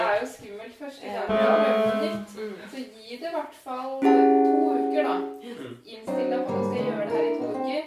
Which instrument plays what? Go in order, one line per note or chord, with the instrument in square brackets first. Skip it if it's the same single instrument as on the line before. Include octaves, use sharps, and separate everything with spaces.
[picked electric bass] G#3 [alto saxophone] A3
[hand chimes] C#4 E4 G4 G#4 F#5 A5
[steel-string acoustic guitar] F#3 C4 D4 D#4 F#4
G#2 D3 F#3 G3 A#3
D3 E3 G#3 A3
D4 E4 A#4
A#2 F#4 D#5
C4